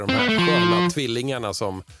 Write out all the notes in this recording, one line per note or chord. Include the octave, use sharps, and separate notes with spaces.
C4
B3
A3
F3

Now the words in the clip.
de här sköna tvillingarna som